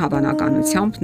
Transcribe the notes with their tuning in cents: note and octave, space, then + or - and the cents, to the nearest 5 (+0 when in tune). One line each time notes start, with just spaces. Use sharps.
D#4 -20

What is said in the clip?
հավանականությամբ